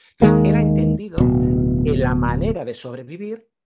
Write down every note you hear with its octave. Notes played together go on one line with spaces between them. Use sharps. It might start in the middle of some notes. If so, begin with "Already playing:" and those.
D#2 D#3 G#3 A#3
D1 B2